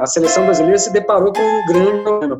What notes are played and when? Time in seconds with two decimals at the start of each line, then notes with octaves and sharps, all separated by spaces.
0.24 F4 C5 E5
1.35 G#4 G#5 A5
1.74 C5